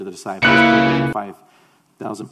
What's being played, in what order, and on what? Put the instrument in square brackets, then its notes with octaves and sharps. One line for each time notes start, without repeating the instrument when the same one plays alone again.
[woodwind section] C#2 A#3 [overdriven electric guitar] C#3 [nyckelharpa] E4 A#4 [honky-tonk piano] F#6 C#7